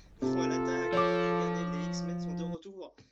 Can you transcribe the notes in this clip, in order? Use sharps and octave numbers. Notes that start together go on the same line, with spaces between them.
C3 F4 A4
F3 C#5 D6